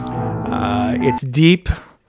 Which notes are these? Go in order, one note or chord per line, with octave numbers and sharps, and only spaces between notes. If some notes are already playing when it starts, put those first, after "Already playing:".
Already playing: B1 G5
A2 E3
E2
B2
A5